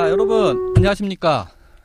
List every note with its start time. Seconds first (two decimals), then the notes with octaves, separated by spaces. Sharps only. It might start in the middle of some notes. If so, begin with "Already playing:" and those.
Already playing: G4
0.29 G4
0.40 F#4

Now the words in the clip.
자, 여러분 안녕하십니까?